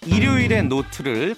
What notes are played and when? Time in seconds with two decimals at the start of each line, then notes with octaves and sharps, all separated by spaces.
0.11 F#2
0.16 G#3
0.20 A#2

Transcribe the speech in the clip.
일요일의 노트를